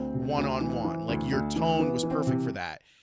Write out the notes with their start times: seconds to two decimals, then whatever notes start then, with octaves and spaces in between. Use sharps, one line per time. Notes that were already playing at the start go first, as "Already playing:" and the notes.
Already playing: D2 C4
0.14 C3
0.37 D2
0.61 E3
0.85 E3
1.09 D2
1.32 D2
1.56 E3
1.79 E3 B3
2.03 E3
2.11 C4
2.27 C3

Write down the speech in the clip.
one-on-one, like your tone was perfect for that.